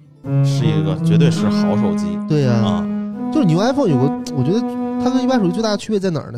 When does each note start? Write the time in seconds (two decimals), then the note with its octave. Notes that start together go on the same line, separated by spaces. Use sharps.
0.24 C#3
0.61 D#3
0.97 E3
1.33 G#3
2.42 G#3
3.15 B3
3.88 B3
4.24 B3